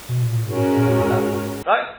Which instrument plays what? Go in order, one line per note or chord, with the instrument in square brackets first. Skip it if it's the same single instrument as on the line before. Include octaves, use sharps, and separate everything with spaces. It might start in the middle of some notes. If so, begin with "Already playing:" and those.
[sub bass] B2
A#2
A2
[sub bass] G#2 [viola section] G#3 C#4 F#4 A#4
[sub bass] A#2
A2
G#2